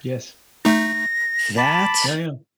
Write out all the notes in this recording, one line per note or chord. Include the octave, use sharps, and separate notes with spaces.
A3 D#4 A#6
A5 B5 D6 A6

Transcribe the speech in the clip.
Yes. That yeah, yeah.